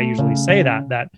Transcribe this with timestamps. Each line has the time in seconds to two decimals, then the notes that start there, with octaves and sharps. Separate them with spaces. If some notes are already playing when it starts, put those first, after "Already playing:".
Already playing: A3
0.18 C#3
0.49 C#3